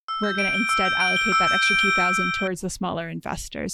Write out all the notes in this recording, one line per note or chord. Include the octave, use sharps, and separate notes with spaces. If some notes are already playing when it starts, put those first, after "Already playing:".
E6
G6
D7
G7
E6
G6
D7
G7
E6
G6
D7
G7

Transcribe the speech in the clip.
We're going to instead allocate that extra 2000 towards the smaller investors.